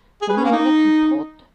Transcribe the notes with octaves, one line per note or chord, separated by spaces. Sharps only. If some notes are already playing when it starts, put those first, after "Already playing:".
G#4
B4
C#4
A#3
D#4